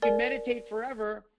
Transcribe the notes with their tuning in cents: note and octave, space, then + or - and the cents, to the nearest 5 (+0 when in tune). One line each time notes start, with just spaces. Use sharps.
A#4 +0 D5 +0 G#5 +30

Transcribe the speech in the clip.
can meditate forever,